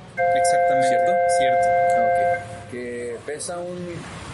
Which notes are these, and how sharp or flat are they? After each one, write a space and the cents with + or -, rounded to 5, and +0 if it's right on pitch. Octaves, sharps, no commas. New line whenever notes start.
C5 +0 F5 +0